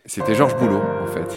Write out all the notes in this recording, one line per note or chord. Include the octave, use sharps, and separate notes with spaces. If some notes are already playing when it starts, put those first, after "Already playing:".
G1 C5
G2
G2 A#4
G2
F3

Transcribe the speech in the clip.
c'était Georges Boulot, en fait.